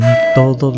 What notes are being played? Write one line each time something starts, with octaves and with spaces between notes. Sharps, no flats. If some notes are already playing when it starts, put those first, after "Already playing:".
E5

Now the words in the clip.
mí todos